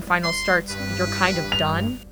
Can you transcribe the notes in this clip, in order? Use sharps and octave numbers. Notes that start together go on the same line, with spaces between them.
C6
G2 B4
F7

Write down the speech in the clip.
finals starts you're kind of done